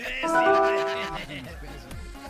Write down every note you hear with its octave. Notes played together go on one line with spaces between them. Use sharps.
E4
F#5
G4